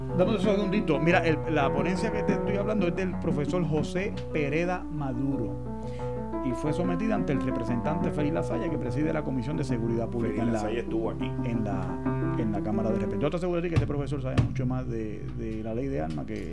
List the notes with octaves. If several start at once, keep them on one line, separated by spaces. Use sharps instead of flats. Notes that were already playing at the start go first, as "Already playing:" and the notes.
Already playing: C3
B2
F#3
F#3
E4
F#3
E4
B2
B2
B2
E2
F#3
E2
E2
F#3
B2
B2
F#3
F#2
F#2
F#3
D3
F#2
F#3
F#2
B2
B3
D4
D4
D4
D4
D4
B2
B2
A3
B2
B2
A3
E4
E4
B2
C4
C4
F#3
C4
E4
G2
G2
F#3
B2
B2
E4
B2
B2
A3
A3
A3
C3
C3
G3
G3
C4
E4
E4
G3
E3
C3
C3
C3
C3
C3
C3
C3
E3
E3
E3
G3
G3
G3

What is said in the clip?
Dame un segundito. Mira, la ponencia que te estoy hablando es del profesor José Pereda Maduro y fue sometida ante el representante Félix Lasaya que preside la Comisión de Seguridad Pública. Félix Lasaya estuvo aquí. En la, en la Cámara de Representantes. Yo te aseguro que este profesor sabe mucho más de, la ley de armas que